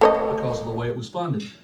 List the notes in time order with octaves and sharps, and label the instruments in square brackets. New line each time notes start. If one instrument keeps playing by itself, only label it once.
[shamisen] A3 C#5 D#5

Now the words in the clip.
because of the way it was funded.